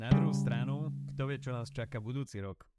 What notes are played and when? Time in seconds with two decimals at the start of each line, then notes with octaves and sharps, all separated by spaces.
0.11 C#3 G3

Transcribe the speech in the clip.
Na druhú stranu, kto vie, čo nás čaká budúci rok.